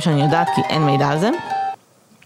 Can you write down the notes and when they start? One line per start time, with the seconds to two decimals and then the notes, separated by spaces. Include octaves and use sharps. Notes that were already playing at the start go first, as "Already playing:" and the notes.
Already playing: D#5
0.11 B4 F#5
0.20 G5
0.29 G4 G#5
0.37 A5
0.46 G4 A#5
0.56 B5
0.64 D#5 C6
0.73 C#6
0.82 G4
0.99 D#5
1.15 D#4
1.33 A#4 A5
1.46 G#5
1.50 A4 G5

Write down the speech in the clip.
שאני יודעת כי אין מידע על זה.